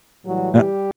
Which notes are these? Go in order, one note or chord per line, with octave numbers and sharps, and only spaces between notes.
A2 E3 F#3 G3 F#4
G3 G4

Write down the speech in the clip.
meg.